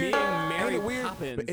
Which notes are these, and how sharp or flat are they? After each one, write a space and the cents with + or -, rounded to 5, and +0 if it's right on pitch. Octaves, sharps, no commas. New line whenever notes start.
G3 -5 C#4 +25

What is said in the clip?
being Mary weird? Poppins.